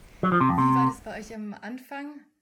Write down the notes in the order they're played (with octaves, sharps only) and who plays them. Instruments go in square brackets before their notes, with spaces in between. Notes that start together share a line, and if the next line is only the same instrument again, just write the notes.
[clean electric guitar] F#3
F3
C3
F2
C3